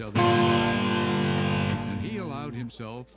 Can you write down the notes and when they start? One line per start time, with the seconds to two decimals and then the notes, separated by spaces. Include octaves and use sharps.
0.15 G2 A#2 D3 F4